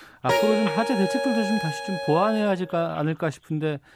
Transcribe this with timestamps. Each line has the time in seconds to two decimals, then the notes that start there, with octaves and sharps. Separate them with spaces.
0.29 A#4 C#5 G#5